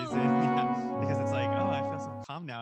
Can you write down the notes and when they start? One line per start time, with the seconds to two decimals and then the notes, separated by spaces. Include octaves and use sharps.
0.11 C#3 A#3 B3 F#4
0.90 G#2 B3 C#4